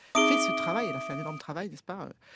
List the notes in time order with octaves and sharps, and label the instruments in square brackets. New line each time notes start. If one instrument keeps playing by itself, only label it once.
[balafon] C4 D#4 G#4 [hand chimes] E5 D6 [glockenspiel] D#6 D7 G7